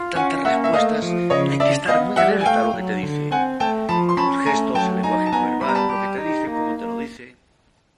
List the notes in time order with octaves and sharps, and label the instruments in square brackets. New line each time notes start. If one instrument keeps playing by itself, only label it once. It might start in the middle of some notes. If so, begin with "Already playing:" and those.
Already playing: [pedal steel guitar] F4
[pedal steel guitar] C#4 [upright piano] F#5 G#5
[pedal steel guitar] A#3 [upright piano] E5 F#5
[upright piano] E5
[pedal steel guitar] A3 [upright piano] D#5 F5
[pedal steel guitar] F3
[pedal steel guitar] C#3 [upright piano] C#5 D#5
[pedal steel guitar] D4 [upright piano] D5 E5
[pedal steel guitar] B3 [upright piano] D#5 F5
[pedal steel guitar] G3 [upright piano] E5 F#5
[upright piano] G#5
[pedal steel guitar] A3 [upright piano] F5 G5
[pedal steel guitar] F#3
D3
[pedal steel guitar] C4 [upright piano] F#5 G#5
[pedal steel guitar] A3 [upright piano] G5 A5
[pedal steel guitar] F3 [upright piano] A5 B5
[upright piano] C6
[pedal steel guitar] C#4 [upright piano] A5 B5
[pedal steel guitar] A3 [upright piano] G#5 A#5
[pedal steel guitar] F#3 [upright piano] G5 A5
[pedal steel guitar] D#4 [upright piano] G#5 A#5
[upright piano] A5
[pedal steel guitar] B3 [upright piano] G#5 A#5
[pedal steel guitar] G3 [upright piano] B5
[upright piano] A#5
A5 B5
[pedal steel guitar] G4
D#4
A#3